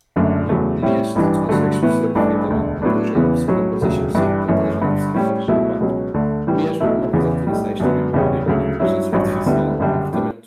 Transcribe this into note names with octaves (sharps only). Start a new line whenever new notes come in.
F#1 F#2 D3 A3 D4
E2 C#3 F#3 A3
A2 G3 C#4 E4
A1 G2 E3 G3 D4
G2 D3 F#3 A3
A2 E3 B3 E4
A1 G2 E3 A3 D4
E1 D2 D3
A2 F#3 B3 D4
E2 C#3 E3 B3
B1 A2 F#3 C#4
E1 D2 C#3 F#3
G1 G2 E3 G3 D4
G1 F#2 E3 A3 C#4
G1 G2 D3
A2 G3 C#4
C#2 B2 F#3 A3 E4
C#2 B2 F#3 C#4
D2 D3 A3
A2 E3 G3
B1 B2 F#3 A3 E4
E2 C#3 E3
B1 A2 G3
F#2 D3 F#3 B3
F#1 E2 C#3 G3 C#4
D2 C#3 F#3
G2 F#3 C#4 E4
A1 G2 F#3 C#4
D2 D3 G3 B3 E4
F#1 F#2 D3 G3 D4
A2 G3 D4